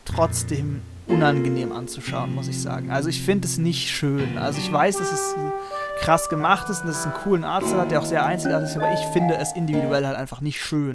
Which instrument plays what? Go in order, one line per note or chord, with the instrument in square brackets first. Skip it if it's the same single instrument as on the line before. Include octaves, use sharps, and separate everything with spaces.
[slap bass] F2 A#2
[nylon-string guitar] A#3 C#4 F4 G#4 A4
[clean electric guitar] C3 F3
F2 A#2 C#3 F3 A#3 B3
F#3 D4 G4
[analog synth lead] G4
D5
[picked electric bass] D3 E3 F3 [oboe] B4 [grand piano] F#5 D6
[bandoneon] G3 E4
[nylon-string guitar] D#2 G#2 E4 [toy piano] F#4 C6
[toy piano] C#4 C#5
A4 D#5 A5
F5 F#5 G#5
[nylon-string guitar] D#3 A#3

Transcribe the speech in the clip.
trotzdem unangenehm anzuschauen, muss ich sagen. Also ich finde es nicht schön. Also ich weiß, dass es krass gemacht ist und dass es einen coolen Arzt hat, der auch sehr einzigartig ist, aber ich finde es individuell halt einfach nicht schön.